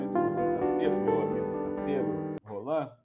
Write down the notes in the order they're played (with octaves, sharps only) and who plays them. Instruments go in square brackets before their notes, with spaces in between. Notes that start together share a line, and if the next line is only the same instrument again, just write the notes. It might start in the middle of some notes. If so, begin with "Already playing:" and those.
Already playing: [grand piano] D#3 G3 B3 D4
[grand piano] D#3 [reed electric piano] F4
[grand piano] B3 [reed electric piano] F4
[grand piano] D4 [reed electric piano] F#4
[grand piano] G3
[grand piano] D#3 [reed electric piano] A4
[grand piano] B3
D4
G3
D#3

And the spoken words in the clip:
aí do, do carteiro, meu amigo carteiro, Roland,